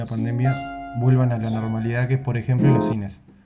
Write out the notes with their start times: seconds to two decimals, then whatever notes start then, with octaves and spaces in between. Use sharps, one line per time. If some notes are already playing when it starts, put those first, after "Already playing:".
0.18 C#4
0.45 F5
1.53 F#5
2.59 F3 G#3 A3 C4 D#4 F4